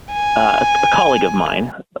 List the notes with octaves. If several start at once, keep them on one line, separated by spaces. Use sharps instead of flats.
G#5